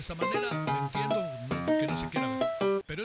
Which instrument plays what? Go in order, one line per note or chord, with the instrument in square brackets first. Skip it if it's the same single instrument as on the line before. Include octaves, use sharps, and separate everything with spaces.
[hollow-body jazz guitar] C5
G#4
D#3
C#3
C#3
E5
F2
D#4
E2
C4
E5
G3